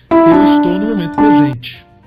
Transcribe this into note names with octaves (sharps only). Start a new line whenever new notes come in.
E4
D4
D4